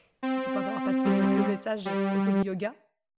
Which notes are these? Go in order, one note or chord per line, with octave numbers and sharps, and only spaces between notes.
C4
G3
G3